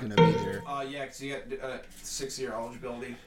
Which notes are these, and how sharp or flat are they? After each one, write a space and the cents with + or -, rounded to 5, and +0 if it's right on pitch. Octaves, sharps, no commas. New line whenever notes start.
A#4 -20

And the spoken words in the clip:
going to be there. Uh, yeah, because you got uh, six-year eligibility.